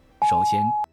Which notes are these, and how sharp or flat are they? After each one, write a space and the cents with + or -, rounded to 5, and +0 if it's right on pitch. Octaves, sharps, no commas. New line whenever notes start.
G#5 +25